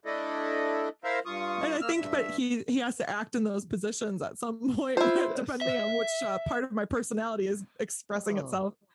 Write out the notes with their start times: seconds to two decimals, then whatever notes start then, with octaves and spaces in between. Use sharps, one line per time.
0.05 A3 D4 E4 A4 D#5
1.04 E4 A#4 C5 E5 F5
1.26 G2 F4 C#6 D#6
1.81 A#3 E6 F6
1.94 G2 E5
4.97 E4 F4 C5
5.61 E5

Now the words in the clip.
and I think, but he he has to act in those positions at some point, depending on which uh, part of my personality is expressing Oh, itself